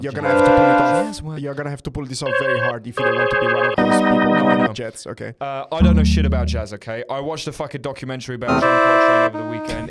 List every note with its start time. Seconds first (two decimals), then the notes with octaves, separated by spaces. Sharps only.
0.24 D4 B4 C5 F5
2.26 C5 C#5
2.97 G#4 C5 C#5
3.78 G3 B3 D#4 D#5
5.80 D#2 F#3 A3
8.48 E2 C3 A3 C4 D#6 F6
8.62 E4 C5 D5 E5
9.34 D#4